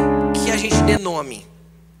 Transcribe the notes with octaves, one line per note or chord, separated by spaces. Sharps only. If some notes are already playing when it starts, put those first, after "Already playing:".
Already playing: C#2 C#3 G#3 D4
E2 D3 A3 E4